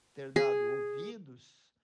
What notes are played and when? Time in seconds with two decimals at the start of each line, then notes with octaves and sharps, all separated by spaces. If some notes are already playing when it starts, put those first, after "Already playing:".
0.36 G#4